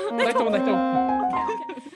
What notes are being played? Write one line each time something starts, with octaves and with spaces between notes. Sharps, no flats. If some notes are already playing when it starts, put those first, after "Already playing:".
Already playing: C#5
A#3
D#5
C4 C#5
F5
F#5
G#5
F#5
C6
A#5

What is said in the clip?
Nein, du, nein, du. Okay, okay.